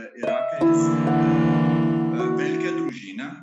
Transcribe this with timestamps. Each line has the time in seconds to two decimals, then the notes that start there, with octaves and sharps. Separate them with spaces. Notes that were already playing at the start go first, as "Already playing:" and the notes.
0.23 D#5 E5
0.61 D3 E3 A#3 E4 E6
1.07 F#5
2.19 F#4